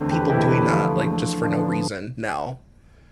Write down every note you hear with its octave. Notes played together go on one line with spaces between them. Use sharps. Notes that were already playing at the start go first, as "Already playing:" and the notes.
Already playing: E2 D3 A3 C4
G4 B4
E2 D3 A3 C4 E4 G4
G4 B4
D3 F3 A3
D3 F3 A3
D3 F3 B3 D4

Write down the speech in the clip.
people doing that like just for no reason now.